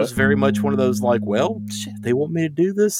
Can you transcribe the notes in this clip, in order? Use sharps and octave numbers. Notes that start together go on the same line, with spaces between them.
G#2 G#3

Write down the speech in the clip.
was very much one of those like, well, shit, they want me to do this,